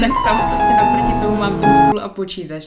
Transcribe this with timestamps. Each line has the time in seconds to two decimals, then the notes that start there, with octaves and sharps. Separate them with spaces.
0.10 C6
0.16 B5
0.24 A#5
0.31 A5
0.38 C2 G#5
0.59 G#3 G#5
0.80 B2 A5
1.01 C2
1.22 A3
1.42 E3
1.63 C#3 G#5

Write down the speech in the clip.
tak tam prostě naproti tomu mám ten stůl a počítač.